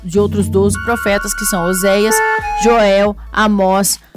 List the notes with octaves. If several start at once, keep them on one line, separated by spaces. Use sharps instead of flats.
F#2 D#3 A3
C#6 F6 F#6
A4
G#5